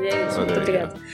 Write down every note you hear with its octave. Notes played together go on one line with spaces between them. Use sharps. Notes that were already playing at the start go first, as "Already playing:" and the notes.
Already playing: A#2 C4
G3 D#4
G3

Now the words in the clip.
E é isso, Olha muito obrigada.